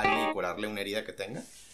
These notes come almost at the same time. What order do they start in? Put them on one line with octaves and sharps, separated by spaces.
G4 G#4 C#5 D#4